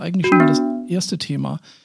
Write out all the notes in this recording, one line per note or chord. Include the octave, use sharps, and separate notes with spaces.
F#4
D4
B3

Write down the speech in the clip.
eigentlich schon mal das erste Thema.